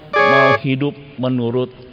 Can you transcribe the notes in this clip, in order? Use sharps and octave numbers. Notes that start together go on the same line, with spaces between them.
G#4 C#5 D5